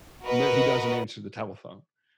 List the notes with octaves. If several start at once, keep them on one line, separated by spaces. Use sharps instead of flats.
F#4 A#4 B4 D#5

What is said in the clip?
no, he doesn't answer the telephone?